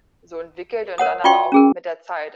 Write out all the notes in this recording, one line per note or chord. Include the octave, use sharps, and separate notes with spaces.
A#4 C#5 F#5 D#6
F4 F#4 D5 G5 C6 C#6
C#4 G#4 A#4